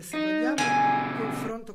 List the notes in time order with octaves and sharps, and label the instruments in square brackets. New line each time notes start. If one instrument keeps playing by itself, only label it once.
[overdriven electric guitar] D#4
[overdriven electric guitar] B2 D3 [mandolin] G#5